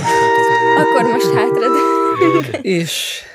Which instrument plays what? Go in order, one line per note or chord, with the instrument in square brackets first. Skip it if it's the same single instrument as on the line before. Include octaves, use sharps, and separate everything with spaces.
[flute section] E4 G4 A#4 [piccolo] A#5
[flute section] E4 G4 A#4
E4 G4 A#4
[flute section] E4 G4 A#4 [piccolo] E6
[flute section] D4 G4 B4 [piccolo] C#6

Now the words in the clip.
most találtad Akkor most hátrad. és